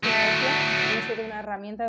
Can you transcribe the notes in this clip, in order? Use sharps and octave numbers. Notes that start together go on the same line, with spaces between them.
F#3 A3